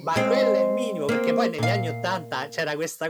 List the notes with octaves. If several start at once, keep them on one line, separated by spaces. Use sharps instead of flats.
G#3 C4
A#3 C4
A#2 F5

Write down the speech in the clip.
ma quello è il minimo perché poi negli anni Ottanta c'era questa